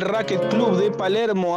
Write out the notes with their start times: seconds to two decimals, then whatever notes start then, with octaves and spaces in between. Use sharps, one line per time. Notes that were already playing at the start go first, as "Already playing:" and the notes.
0.14 C#3
0.24 G#3
0.33 F3
0.42 A3
0.51 A#3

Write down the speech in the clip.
Racket Club de Palermo